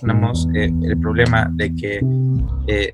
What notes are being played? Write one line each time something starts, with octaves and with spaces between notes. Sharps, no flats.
G#2
E2
C3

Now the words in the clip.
tenemos eh, el problema de que eh,